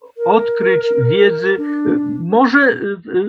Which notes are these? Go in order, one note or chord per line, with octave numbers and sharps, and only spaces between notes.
A#4
D4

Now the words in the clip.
odkryć, wiedzy, może